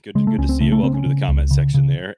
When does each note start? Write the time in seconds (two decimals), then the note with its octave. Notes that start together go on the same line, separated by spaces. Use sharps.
0.15 C#3 G#3
0.27 A3
0.38 C#2 C#4
0.49 C4
0.60 C#3 A3
0.72 A3
0.83 C#3 C4
0.94 C#4
1.06 C#3
1.28 C#2
1.51 C#3
1.74 C#3